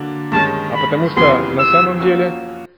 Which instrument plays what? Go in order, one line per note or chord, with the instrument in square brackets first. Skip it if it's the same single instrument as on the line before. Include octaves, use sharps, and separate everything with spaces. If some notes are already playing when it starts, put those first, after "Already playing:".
Already playing: [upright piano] D3 F#3 A#3 D4
[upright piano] G2 D#3 G#3 C#4 [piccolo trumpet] A5
[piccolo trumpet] B5
[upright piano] F2 C#3 E3 G3 B3 [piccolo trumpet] C6
[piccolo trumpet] E6
[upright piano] F3 A#3 C#4 F#4